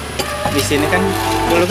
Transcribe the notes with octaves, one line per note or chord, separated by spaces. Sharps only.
D5 D#5 G#5
E4 F#4 G4 A4 A5